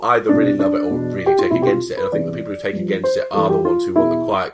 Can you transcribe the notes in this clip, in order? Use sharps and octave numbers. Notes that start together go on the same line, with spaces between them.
C2 B2 D4
D4
E2 B2
G4
F4
C2 B2 E4
G4
F4
B4
E2 C3 E3 D5
G2 F3
C5
G2 E3 A4
G4
F4
E2 B2 E4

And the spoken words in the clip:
either really love it or really take against it, and I think the people who take against it are the ones who want the quiet,